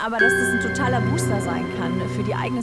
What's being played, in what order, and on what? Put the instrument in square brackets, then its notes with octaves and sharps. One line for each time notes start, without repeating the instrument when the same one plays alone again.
[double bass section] F#2 [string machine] B2 C6 [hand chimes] G4 G6 G#6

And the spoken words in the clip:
aber, dass das ein totaler Booster sein kann für die eigene